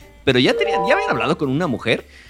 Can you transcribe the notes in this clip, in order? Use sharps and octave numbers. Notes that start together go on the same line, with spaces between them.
A#4
D5
G5
B5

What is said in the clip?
Pero ya tenían, ya habían hablado con una mujer.